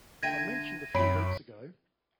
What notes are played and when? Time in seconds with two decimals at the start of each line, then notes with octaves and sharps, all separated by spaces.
0.23 D3 E5 G5 G#6 A#6 D#7
0.95 F#2 C4 C#5 E5 B5 D7